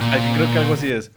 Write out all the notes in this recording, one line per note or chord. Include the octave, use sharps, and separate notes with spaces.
A#2